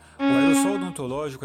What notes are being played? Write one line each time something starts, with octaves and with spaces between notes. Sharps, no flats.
C#4